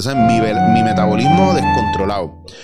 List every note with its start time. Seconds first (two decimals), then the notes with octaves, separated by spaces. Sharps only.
0.13 D2 C3 F3 F5
0.51 F#2 D#3 F#3 F#5
0.88 F#2 C#3 F#3
1.24 F#2 D3 G3 G5
1.62 E2 A5